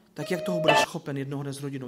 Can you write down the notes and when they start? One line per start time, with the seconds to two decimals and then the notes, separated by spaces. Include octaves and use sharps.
0.22 D#5
0.68 B2 C4 G#4 D5 E5 A5